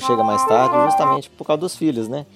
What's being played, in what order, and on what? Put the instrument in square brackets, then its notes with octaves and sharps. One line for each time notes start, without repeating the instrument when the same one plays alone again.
[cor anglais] C4
G5
C4
A4
F4
D4
G5
C4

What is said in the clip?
chega mais tarde, justamente por causa dos filhos, né?